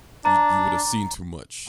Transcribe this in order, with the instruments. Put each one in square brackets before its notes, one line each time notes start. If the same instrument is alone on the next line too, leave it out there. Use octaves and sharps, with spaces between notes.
[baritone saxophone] D4 [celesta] A#5